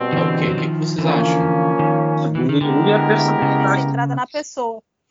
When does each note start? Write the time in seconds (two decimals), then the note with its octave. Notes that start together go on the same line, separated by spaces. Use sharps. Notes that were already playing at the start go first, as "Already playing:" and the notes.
Already playing: B2 G3 C4
0.13 D#3
0.17 D3 E3
0.47 F#3
0.57 D#3 F3
0.98 D3 E3 F3 A#3 C#4
1.79 D#3
2.35 E3
2.49 D#3
2.61 D3 G#3 B3 E4 G4 A#4
3.42 C#3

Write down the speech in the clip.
É o quê? O que, que vocês acham? Segundo Jung, é, a, é a abordagem centrada na pessoa.